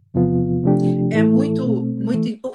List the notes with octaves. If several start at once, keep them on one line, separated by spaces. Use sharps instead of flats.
E2 C3 F3 B3 F4
C3 F3 A3 D4 G4
A2 E3 A3 E4 A4
B2 A3 C4
E3 A3